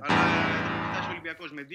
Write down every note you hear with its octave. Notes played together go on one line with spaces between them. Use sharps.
A1 E2 G2